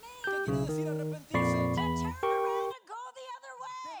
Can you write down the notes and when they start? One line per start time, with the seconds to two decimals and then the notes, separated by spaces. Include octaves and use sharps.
0.24 G4 G6
0.47 B1 C#3
0.69 D#3
1.34 F2 A#2 D5 B5 C#6 C7
1.77 E2 B5
2.23 G4 A#4 G5 C#6